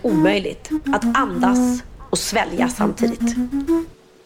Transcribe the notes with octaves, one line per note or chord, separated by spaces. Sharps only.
D#4
D#4
C#4
A#3
C#4
B3
B3
G#3
A#3
A#3
B3
C#4
E4